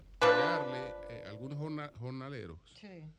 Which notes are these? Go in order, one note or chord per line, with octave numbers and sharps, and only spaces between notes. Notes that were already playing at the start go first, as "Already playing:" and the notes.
F3 D4 B4